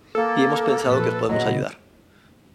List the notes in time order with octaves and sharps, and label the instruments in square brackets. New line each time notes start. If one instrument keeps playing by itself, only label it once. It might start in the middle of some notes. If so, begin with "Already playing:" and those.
[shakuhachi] A#3 [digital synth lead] A4
[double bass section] A#2 F3 [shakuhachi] B4
[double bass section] A#2 C#3 B3 [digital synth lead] F#3 [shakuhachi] D#5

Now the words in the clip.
y hemos pensado que os podemos ayudar.